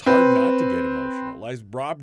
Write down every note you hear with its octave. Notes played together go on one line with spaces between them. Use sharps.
C4 B4